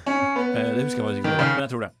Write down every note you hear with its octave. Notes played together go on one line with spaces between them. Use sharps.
C#4
B3
D#3
C#3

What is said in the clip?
Eh, Det husker jeg faktisk ikke noe var, men jeg tror det.